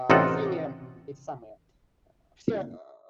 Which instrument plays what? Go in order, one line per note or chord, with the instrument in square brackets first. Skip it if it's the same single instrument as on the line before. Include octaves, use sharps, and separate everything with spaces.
[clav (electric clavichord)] A1 C3 D#4 F4 A4 F#5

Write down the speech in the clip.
все эти самые, все,